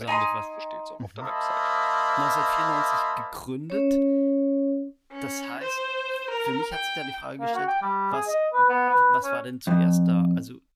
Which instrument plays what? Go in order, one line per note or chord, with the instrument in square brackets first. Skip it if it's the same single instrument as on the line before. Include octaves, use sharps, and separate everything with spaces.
[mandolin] D#4 G#5 A#5 C6
[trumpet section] A#3 C5 D#5 E5 A5 B5
[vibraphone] C#4 C#5
[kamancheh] C#4
C5
A#4
G5
[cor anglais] A#3
F#4
G5
G3
G#4
D#5
B4
B3
B4
C#4
[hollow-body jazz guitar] F2